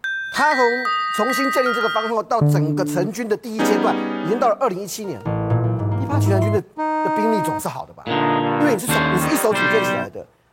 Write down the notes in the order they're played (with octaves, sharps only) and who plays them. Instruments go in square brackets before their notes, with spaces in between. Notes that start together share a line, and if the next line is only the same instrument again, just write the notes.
[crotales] G6
A#6
B6
D#6
B6
F6
F6
[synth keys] D3
[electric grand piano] G3 B3 C#4 D#4 G#4
[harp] A#4
A1
A#2
B1
G#2
A#3
G#2
E4
C6
[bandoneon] D#4
[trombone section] A1 G#3 D#4 [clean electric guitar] A#2 D3
[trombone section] G2
[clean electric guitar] D#2 C#4 C5 [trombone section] A2 D3
[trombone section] F2 D#3 G3
[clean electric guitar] B1 C5 [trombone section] G3